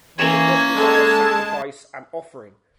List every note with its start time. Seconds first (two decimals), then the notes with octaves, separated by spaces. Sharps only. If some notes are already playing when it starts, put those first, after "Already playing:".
0.18 E3 A#3 C#4 G#6
0.75 G#3 A4 A5